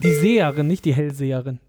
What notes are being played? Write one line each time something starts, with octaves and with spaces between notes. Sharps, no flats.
A4 C7